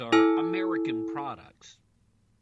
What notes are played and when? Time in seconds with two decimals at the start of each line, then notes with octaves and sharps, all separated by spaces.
0.12 E4 A4 G#5 E6